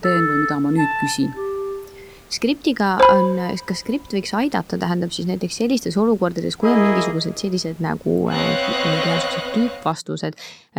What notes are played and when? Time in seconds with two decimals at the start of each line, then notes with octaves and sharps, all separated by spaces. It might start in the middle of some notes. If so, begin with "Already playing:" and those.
0.04 A4
0.78 A5
1.35 G4
3.00 C5 B5
6.63 A#3 E4 G#4 D#5
8.30 B3 C4 C#5 D#5 F5 F#6